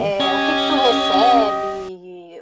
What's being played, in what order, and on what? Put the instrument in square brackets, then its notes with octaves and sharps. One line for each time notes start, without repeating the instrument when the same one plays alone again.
[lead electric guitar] C#4 [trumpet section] G4 D#5